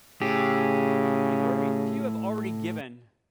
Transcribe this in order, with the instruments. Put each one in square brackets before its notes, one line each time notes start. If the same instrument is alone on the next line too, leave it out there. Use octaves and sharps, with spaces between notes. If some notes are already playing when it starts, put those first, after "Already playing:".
[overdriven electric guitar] A2 [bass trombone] C#3 [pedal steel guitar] G4 G#4